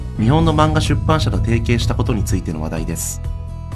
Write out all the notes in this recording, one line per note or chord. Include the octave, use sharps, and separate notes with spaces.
D1 G#1 C#3 A3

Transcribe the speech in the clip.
日本の漫画出版社と提携したことについての話題です。